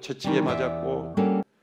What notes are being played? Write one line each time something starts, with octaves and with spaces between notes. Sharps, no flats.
D#3 E3 G3
E2 C5 D5 E5
G3 A#3 C#4 D4 F#4 A4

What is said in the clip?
채찍에 맞았고